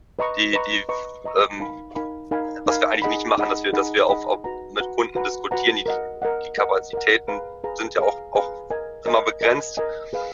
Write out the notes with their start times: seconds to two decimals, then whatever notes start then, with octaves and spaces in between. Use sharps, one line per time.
0.19 B4 D#5 A#5 C#6
0.54 B4 D#5 A#5 C#6
0.89 B4 D#5 A#5 C#6
1.24 B4 D#5 A#5 C#6
1.60 D#4 A#4 F5 G#5 B5
1.95 D#4 A#4 F5 G#5 B5
2.31 D#4 A#4 F5 G#5 B5
2.66 D#4 A#4 F5 G#5 B5
3.02 D#4 G#4 D#5 F#5 B5
3.38 D#4 G#4 D#5 F#5 B5
3.73 D#4 G#4 D#5 F#5 B5
4.09 D#4 G#4 D#5 F#5 B5
4.44 F#4 B4 F#5 A#5
4.80 F#4 B4 F#5 A#5
5.15 F#4 B4 F#5 A#5
5.51 F#4 B4 F#5 A#5
5.86 A#4 D#5 F#5
6.22 A#4 D#5 F#5
6.58 A#4 D#5 F#5
6.93 A#4 D#5 F#5
7.28 G#4 B4 F5 A#5
7.64 G#4 B4 F5 A#5
7.99 G#4 B4 F5 A#5
8.35 G#4 B4 F5 A#5
8.70 A#4 D#5 G#5
9.06 A#4 D#5 G#5
9.41 A#4 D#5 G#5
9.77 A#4 D#5 G#5
10.13 G#4 B4 F5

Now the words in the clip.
die, die, ähm, was wir eigentlich nicht machen, dass wir, dass wir auf, auf mit Kunden diskutieren. Die, die Kapazitäten sind ja auch, auch immer begrenzt.